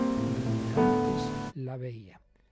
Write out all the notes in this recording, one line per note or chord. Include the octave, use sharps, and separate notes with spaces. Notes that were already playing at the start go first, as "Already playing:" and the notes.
Already playing: G3 A#3 C4
A2
A2
D3 A3 B3
D3